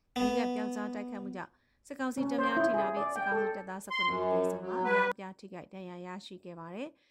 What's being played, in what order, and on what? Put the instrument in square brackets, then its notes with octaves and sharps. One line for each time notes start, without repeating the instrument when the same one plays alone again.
[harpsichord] B3
[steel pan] C#4
C5
E4
G#4
D5
G5
A4
[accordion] C6
F#2
F#3
B4